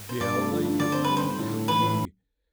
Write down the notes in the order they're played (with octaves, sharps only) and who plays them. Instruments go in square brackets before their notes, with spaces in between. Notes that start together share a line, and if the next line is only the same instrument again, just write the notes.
[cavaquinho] C5
[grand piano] G2 [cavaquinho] D5
[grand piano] A3
F3
D4
[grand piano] D3 [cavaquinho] D5
[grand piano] C4 [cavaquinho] C5
[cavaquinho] B4
[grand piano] G3
[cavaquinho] C5
[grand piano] D3
A2
A3
[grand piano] E3 [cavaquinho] B4
[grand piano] A2